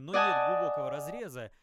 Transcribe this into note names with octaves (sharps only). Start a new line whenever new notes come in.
D5 D#5 F#5 G#5 A5 D#6